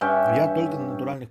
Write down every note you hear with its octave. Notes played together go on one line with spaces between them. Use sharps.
G2 C#4 E5 G5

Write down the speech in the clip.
Я только на натуральных